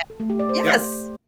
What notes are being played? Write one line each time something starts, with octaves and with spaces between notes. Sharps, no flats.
A4
A3
G4
D5
C5